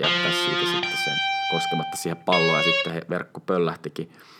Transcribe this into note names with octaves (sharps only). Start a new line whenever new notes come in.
F3
G5
C#5